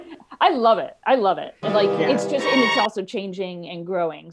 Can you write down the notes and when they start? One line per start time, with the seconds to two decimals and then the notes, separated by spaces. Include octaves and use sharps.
1.63 C3 D#3 E3 G3 A#3 A4
2.37 D#3 G#3 A3 E4 G4 C5 A#5 C#6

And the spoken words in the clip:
I love it. I love it. And like Yeah. it's just and it's also changing and growing.